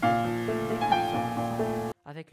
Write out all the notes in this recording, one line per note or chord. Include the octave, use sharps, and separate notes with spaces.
A#2 F5
F3
A3
A3
G#5
F3 G5
A#2
A#2
A3